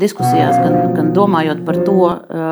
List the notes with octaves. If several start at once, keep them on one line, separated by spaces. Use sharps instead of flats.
B2 F#5
C#3
F#3 F5
F3
F3
F#3